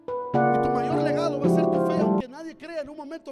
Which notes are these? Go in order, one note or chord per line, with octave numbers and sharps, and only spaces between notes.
B4
C#3 A#3 F4 G#4 D5 F#5
C#3 D4 G#4
F3 G#3 E4 F#4 G4
C5 F5
G3 A3 A4